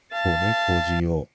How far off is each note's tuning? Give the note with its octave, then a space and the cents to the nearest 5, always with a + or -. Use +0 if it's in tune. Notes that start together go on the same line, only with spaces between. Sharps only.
F5 -30 A5 +0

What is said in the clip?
こうね、後陣を